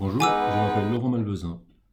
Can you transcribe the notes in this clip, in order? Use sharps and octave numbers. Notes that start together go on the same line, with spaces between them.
G#3 B3 D#4 B4 F#5 G#5 D6 E6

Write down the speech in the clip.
Bonjour, je m'appelle Laurent Malvezin.